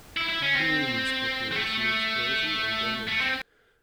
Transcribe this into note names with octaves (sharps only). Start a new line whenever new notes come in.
E4
E4
C#4
C4
C4
A3
A3
C4